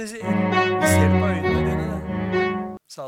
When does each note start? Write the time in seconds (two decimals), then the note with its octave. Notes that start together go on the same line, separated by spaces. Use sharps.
0.21 G#2 F#3
0.52 F#4
0.82 F#2 F#3 D#4
1.12 F#4
1.43 D#2 D#3 F#3 F#4
2.03 G#2 F#3
2.33 F#4